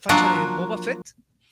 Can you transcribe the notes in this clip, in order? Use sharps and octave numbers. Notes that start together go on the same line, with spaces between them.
F3 F#3 A#3 D4